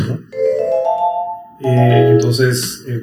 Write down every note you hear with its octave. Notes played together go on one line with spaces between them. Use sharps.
A4 C5
B4 D5
C5 E5
E5 G#5
F5 A5
F5 A5
E5 G#5
D5 F5
E4 G#4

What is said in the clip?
¿no? Eh, entonces,